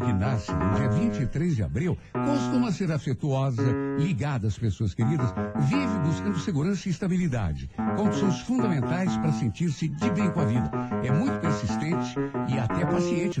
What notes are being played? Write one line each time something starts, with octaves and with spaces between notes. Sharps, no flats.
B2
G#2
F#2
F#2
G#2
B2
C#3
A2
F#2
G#2
A2
F#2
A2
G#2
G#2
C#3
B2
B2
B2
A2
G#2
G#2
G#2
A2
B2
G#2
G#2
G#2
G#2
A2
B2
C#3
B2
A2
F#2
D3
F3